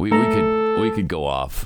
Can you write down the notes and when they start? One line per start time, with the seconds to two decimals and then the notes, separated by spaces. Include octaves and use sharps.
0.11 A3 A4 A#5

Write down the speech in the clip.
We we could we could go off.